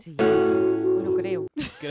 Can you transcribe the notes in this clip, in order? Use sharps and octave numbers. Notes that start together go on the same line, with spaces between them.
A2 C#4 F#4 F#5